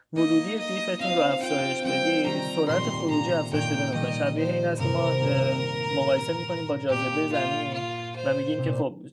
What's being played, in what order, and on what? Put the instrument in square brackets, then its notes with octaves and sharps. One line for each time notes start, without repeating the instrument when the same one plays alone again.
[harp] A#3 D#4 [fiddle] D#5
[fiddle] D#5
[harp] C4 F4 [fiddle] F5
[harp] F4 [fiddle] G5
[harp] C4 F4
[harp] G3 C4 [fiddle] G5
[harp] D#3 G3 [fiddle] A#5
[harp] A#2 D#3 [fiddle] C6
[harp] A#2 [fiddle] A#5
[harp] A#2 D#3 [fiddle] G5
[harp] D#3 G3 [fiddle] D#5
[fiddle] C5
[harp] G2 C3 [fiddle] A#4
[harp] A#2
[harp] A#2 [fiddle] G4
[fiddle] F4
F4
C5
[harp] C3
A#2